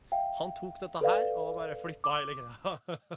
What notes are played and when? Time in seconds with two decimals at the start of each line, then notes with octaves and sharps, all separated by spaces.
0.12 E5 F5 G5
1.01 A4 B4 D5 F5
2.04 D6